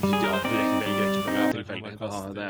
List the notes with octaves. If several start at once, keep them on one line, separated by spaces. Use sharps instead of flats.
G3
G#4
A#4
C5
C4 D#4 D5
G3 D5
C4 D#4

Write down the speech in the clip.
ja, velg rekkefølge Ja, tilfeldig.